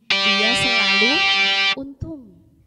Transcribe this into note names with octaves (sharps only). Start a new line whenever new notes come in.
G4 D5